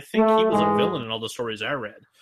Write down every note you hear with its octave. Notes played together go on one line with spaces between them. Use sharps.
A3
G#2 E3 G#3